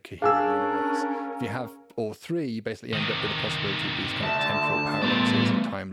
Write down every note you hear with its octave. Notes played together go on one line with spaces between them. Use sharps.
C#4 D4 G#4 A#4 F5 G#5 E6
C3 D#3
D2 E5 A5
A3 B3 F4 D5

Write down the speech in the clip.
coherent universe. If you have all three, you basically end up with the possibility of these kind of temporal paradoxes and time